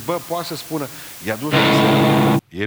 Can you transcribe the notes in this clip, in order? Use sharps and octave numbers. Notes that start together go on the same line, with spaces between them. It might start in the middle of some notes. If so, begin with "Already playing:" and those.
C#2 A2